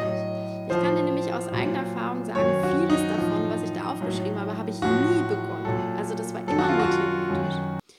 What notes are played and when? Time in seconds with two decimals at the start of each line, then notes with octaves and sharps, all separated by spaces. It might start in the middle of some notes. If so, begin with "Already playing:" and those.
Already playing: A2 F#3 D#5
0.70 A2 F3 C5
1.52 A#2 F#3
2.35 F#2 D#3 F#3 C#5
2.63 F#4
2.90 D#4
3.17 A2 F3
4.00 A2 F#3
4.82 A2 F3 F#4
5.65 A#2 F#3 A4
6.47 F#2 D#3 F#3 A4
6.59 F#4
6.69 F4
6.79 F#4
7.29 F#2 D#3 F#3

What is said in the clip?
nicht. Ich kann dir nämlich aus eigener Erfahrung sagen, vieles davon, was ich da aufgeschrieben habe, habe ich nie begonnen. Also das war immer nur theoretisch.